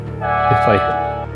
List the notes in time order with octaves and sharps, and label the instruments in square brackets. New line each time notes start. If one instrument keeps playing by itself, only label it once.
[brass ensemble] D5 E5 F#5 G#5